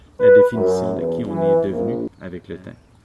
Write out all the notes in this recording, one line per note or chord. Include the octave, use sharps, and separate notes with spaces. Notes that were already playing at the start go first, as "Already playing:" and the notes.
B4
F#2
E2
E3
A#1